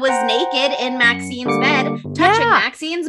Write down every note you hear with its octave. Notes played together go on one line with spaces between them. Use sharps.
C5 F#5 G5 A#5
F#2 C#7
D3 G3 A#3 D6 C#7
G1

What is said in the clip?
was naked in Maxine's bed, touching Yeah. Maxine's